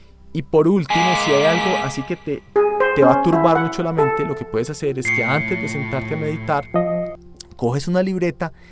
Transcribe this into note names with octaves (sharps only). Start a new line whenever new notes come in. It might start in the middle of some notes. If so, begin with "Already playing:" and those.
G#3 A#3 G#5 D6 B6
G#4
C5
C#4
E4
F#5
A4
A2 C7 C#7
F3 D#5